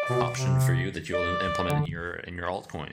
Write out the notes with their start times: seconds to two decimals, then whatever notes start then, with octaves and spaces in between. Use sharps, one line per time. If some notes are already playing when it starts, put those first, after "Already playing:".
Already playing: D5
0.09 B2
0.31 C3
1.13 D5
1.69 D3